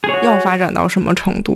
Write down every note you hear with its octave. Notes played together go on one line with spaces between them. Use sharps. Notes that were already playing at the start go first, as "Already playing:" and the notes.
F#4 G#4 C#5